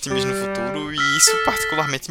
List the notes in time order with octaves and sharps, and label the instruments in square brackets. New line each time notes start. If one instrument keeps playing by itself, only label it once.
[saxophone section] G3
[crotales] E6 F6 B6
[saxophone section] A4 [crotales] F6 A6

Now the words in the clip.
times no futuro, e isso particularmente